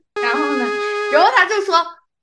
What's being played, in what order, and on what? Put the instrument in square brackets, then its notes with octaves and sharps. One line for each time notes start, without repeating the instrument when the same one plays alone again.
[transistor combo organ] G#4